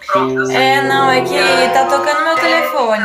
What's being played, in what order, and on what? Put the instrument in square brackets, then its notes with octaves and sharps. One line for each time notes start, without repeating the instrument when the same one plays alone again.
[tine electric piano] C3
[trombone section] F3 A3 F#4 [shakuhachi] B4
[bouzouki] A#2 F4 [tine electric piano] G5 A#5
[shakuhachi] D#6
[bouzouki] B3 [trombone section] C5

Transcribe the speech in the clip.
Pronto. É, não, é que tá tocando meu é, telefone.